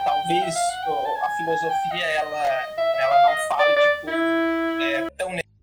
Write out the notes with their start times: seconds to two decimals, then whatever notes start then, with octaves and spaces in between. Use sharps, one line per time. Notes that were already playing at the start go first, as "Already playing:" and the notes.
Already playing: G5
0.42 E5
0.55 F5
0.69 F#5
0.83 G5
1.05 A5
1.15 G#5
1.48 G#5
1.70 G5
1.91 D#5
2.78 E5
2.94 E5
3.11 F5
3.28 D#5
3.59 D5
3.76 D5
4.08 E4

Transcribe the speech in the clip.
Talvez a filosofia ela, ela não fale de coisas é, tão